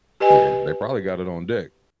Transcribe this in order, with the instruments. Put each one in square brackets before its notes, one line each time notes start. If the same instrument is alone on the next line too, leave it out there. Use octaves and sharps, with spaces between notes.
[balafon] G4 B4 D#5 G#5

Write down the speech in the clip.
Yeah, they probably got it on deck.